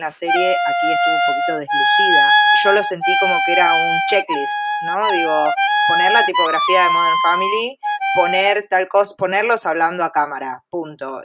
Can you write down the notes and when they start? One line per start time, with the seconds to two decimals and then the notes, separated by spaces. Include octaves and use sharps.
0.27 G5
0.36 F5
1.68 G#5
3.01 G5
4.28 B5
4.34 G#5
5.01 B5
5.10 G#5
5.17 G5
5.26 G#5
5.46 F5
5.56 G5
5.67 G#5
6.34 B5
6.46 D#6
6.57 D6
6.68 C6
7.83 G#5
8.00 G5